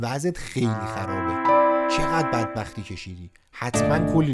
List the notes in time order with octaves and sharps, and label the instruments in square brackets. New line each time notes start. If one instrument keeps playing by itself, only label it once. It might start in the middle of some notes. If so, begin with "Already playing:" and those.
[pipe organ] A2
C4 E4
[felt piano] D5 B5
[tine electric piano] G1 A3 D#5 [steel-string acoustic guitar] A#2 [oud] D4